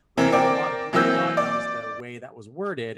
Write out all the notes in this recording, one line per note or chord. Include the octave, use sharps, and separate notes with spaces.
C3 E3 C4 A#4
C4 A#4 D5 G5
E3 F#3 A#3 C4 E6 G6
D5